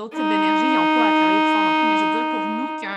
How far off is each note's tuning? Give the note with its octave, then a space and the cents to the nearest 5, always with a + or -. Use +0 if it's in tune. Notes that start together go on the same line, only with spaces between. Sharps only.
D#4 +0